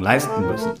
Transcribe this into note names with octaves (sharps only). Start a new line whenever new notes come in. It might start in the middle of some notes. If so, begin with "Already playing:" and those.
D3 A4
G4
A3
A4
A2 A#4
C5
A3
A#4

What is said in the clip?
leisten müssen.